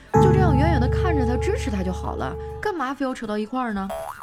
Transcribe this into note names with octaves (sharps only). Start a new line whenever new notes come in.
D2 G#2 B2 A4 G#5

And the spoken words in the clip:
就这样远远的看着他，支持他就好了，干嘛非要扯到一块儿呢？